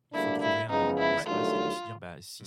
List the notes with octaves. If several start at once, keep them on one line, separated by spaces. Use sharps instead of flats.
D2 D3 G3 A#3 D4 E4
E4
E2 C#3 F3 G#3 B3 D#4
E4
G2 D#3 F#3 A3 F4